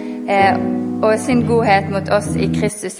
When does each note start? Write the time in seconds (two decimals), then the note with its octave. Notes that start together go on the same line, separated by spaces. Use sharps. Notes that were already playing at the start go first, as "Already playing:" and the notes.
Already playing: G#3 B3 D#4 F#4
0.38 G#2 F#3 B3 F#4 C#5
1.31 F#2 D#3 G#3
2.25 E2 C#3 E3 B3 D#4